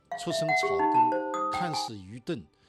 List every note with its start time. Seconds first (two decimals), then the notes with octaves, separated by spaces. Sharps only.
0.12 F5
0.30 E5
0.49 F#5
0.63 G4
0.79 D#4
0.94 A5
1.12 C5
1.34 D#6
1.54 G5
1.74 G#5